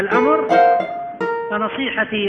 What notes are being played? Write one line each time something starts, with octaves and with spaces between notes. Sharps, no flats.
A4 B4
A#4 C5 F5 F#5
F5
A#4